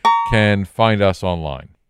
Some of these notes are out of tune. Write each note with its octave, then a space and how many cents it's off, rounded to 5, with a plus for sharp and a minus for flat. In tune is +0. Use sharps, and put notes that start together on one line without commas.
A#5 -15 C#6 +35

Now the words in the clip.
can find us online.